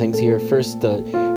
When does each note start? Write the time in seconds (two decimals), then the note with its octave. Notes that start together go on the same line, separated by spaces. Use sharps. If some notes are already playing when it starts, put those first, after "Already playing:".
Already playing: A#2 A3 C4
0.14 A4
1.14 F4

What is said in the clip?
things here. First, the